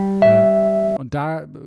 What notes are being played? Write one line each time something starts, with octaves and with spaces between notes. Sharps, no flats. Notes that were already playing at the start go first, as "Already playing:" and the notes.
Already playing: G3
E5